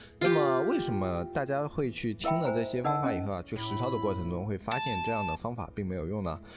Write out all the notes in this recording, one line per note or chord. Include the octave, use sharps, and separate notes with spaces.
F4 G4
E4 A#4 E5 G5 B5
C5 G#5 A#5
D#4 A#4 D#5 F#5 A5 E6
C#4 D#5
A2 E4 B5
A5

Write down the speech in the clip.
那么为什么大家会去听了这些方法以后啊，去实操的过程中会发现这样的方法并没有用呢？